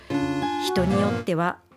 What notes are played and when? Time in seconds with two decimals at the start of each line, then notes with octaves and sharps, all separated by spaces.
0.10 C#3 D4 F4
0.42 G#5
0.64 F#4
0.78 D#2 C3
0.91 G2 A#2 F3 A#3 B3 D5
1.08 A#4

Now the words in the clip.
人によっては